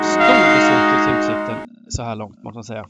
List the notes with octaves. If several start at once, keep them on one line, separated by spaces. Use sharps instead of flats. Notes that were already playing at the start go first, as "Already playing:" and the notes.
Already playing: G#3 D#4 F#4
F5